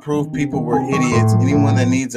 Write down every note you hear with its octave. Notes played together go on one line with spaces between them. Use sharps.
D#3
C3
D#3
C3 G#5
D#3 C#6
A2 C6
F3
A2
F3